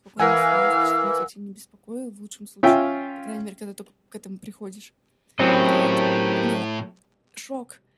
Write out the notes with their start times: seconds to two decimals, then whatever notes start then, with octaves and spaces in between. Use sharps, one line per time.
0.20 E3 A#4 F5 F#5 G#5 E6
2.63 C#4 F4 E5 F5 G5
5.39 A2 F#3 C4 C#4 G4 A#4 D#5